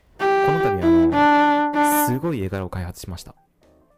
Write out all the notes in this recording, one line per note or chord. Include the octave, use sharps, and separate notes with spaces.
G4
E4
D4
D4